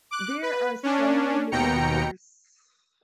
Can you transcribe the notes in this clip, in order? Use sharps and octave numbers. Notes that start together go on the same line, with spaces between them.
D6 F#6
B4
C#4 D4
D#2 B2 G5 A#5 C#7